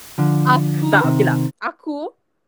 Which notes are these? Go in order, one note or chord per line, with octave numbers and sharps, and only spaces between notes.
D3 F3
D3
C3 D#3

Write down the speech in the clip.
Aku, Tak, okey lah. aku,